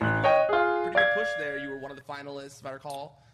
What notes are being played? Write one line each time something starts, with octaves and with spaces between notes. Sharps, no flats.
A1 F#6
C#5 D#5 G5
F4 G#4
D5 F5 G#6